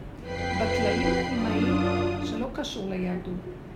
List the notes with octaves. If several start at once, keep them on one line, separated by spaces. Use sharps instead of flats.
F2 B4 G5 B5 C7
F#2 D4 F4 D#6